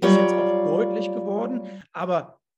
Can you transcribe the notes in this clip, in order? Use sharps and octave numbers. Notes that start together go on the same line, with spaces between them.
F#3 G3 F4 C#5 D5